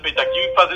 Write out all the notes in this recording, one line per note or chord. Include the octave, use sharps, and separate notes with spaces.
C5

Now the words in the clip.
feito aquilo, e fazer